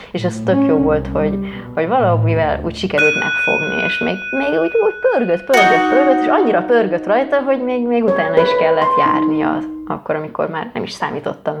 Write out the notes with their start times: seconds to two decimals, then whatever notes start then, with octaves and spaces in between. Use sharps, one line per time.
0.18 A2
0.51 C#4
0.79 C2
1.13 G3
1.56 B2
1.97 A2
2.30 D2
2.98 F#6 D#7
5.54 D#4 F#4
8.08 C#5
8.37 B4
8.82 C6
9.06 D#4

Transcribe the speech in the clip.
És ez tök jó volt, hogy, hogy valahogy úgy sikerült megfogni, és még, még úgy, úgy pörgött, pörgött, pörgött, és annyira pörgött rajta, hogy még, még utána is kellett járnia akkor, amikor már nem is számítottam